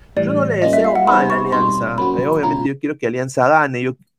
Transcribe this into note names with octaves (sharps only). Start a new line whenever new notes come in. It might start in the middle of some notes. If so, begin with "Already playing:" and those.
A2 E3 G3 D5
G3 A#3 C#4 F4 D#5
E5
F5
F#5
G3 B3 D#4 G#4 C5 B5
C#6
B2 G3 C4 D#4 C6
A#2 F#3 A#3 C#4 F#4 B5
B2 G#3 C#4 F4 A#5